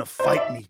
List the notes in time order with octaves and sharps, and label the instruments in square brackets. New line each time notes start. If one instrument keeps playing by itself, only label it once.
[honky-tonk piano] C5
D5
E5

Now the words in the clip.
to fight me